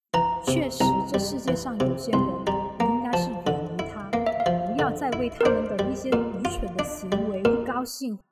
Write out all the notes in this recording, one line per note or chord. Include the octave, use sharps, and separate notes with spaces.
E3 A#5
C3
C2 A#5
G3
E3
C3
C2 C6
G3 A#5
A#3 A#5
F3 A5
D3
E4
A#3 F5
E5
F5
F3
D3
E4
A#4
D4 C5
G3
A#2 A#4
F4
D4
G3
A#2 A#4